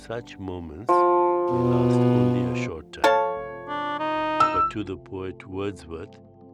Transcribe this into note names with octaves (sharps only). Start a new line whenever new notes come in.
F3
B2
A4 C#5 F5 A5
D4
D#4
E6